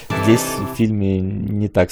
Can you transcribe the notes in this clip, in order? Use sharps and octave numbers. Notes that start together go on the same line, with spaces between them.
C3 E3 D4 D#4 A4 A5 D6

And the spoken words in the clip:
Здесь в фильме не так.